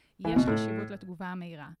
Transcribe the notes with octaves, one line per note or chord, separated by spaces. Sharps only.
E3
B2
A2